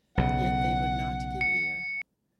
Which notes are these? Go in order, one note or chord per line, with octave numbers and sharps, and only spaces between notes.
B1 C#3 F#5
C#7